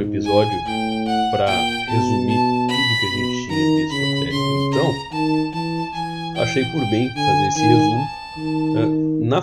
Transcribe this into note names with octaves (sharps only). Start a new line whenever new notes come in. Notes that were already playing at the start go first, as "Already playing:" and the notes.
Already playing: G#2
G#5
A2 G5
F#5
A#2 G5
B2 A5
A5
B5
B2
D#3 A#5
C#3 B5
C#3 C6
A#5
D#3 A5
E3 A5
E3 G#5
G5
G5
D3 G#5
D#3 G#5
A5
D#3